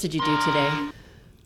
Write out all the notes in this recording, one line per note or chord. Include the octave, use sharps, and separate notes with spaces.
D4 A#4 C6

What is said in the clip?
did you do today?